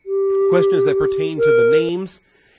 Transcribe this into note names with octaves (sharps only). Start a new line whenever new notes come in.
G4
A#4